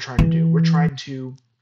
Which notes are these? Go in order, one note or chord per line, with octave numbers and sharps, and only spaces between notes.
E3